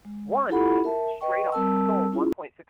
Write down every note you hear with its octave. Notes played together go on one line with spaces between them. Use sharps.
G#3
E4 F4 G4 A4 F#5 B5
A#4 E5 A5
B4 D#5 G5 C#6
G3 C4 A#4 A5 E6
C#4 E4 F4 G#4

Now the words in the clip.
One, he straight up stole $1.6